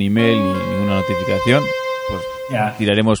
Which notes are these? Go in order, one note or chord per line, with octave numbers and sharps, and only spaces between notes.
C#4
C5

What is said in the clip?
email ni ninguna notificación. Pues Ya. tiraremos